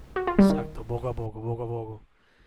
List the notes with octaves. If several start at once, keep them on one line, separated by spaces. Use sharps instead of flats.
F#4
F4
G3
D#3